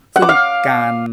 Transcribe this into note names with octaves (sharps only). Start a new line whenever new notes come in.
F#5
D6
F5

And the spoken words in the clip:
ซึ่งการ